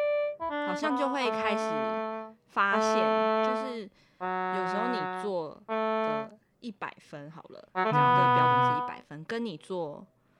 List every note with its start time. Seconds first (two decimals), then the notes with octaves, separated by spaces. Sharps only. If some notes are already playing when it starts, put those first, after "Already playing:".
Already playing: D5
0.41 E4
0.50 D4
0.83 A3
0.88 B3
1.21 B3
1.25 A3
2.73 A3
4.22 F#3
5.70 A3
7.76 F#3
7.85 A3
7.93 B3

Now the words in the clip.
好像就会开始发现，就是有时候你做的一百分好了，假如这个标准是一百分，跟你做